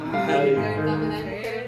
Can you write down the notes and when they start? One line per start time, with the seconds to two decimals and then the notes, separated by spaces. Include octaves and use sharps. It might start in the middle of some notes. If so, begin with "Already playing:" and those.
0.13 G3 F5
0.34 D#3
0.56 G#2
0.77 D#3
0.99 D2